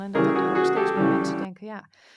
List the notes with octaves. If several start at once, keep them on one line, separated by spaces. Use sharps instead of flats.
C#3 E3 G3 G#4 A#4
F#4 G#4
F#4 G#4
G4 A4
C#3 E3 G3